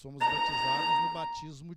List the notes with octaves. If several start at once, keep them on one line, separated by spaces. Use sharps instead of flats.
A#5